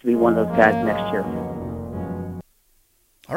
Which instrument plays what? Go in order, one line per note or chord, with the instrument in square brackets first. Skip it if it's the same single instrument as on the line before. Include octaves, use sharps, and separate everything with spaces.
[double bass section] F2 F3 A#3 C#4 [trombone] G#3
[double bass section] G#1 G#2 F#3 C#4 [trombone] A#3
[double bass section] C#2 C#3 F#3 C#4 [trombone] G#3
[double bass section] F2 D#3 A#3 C#4 [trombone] B2
[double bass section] F1 F2 D#3 [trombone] A#2
[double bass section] F#2 F3 G#3 C#4 [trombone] B2